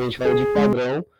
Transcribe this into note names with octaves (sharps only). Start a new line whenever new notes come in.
G#4
G#3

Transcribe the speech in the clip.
a gente fala de padrão,